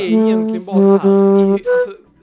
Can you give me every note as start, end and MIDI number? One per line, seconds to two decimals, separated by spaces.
0.08 0.57 57
0.72 0.96 55
1.03 1.56 55
1.65 1.82 71